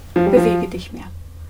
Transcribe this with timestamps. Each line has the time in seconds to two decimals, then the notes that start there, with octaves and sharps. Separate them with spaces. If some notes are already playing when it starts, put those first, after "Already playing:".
0.16 F3
0.26 G3
0.37 F3